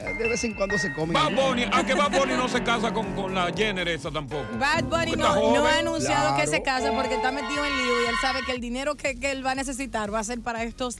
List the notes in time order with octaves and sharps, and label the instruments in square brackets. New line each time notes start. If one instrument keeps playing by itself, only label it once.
[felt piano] C7
E7
A#6
[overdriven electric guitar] G#2 G3
C#3 F#3
[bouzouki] A2 C5
[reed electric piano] C#2 G#2 B3
[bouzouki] D5
[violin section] A3 F5 G#5
C6 C#6 F6 F#6 A#6 C#7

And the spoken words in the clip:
De vez en cuando se come. Bad Bunny, a que Bad Bunny no se casa con, con la Jenner esa tampoco. Bad Bunny no, ha anunciado que se casa porque está metido en lío y él sabe que el dinero que, que él va a necesitar va a ser para estos